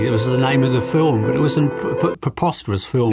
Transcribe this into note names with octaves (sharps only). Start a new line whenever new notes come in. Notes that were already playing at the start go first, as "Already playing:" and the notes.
Already playing: F2 C3 E3 A4 B4
C5
B4
F2 C3 E3 B4
B4
A4
F2 C3 E3 B4
G4
A4
B4
C5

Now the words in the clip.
It was the name of the film, but it was a preposterous film.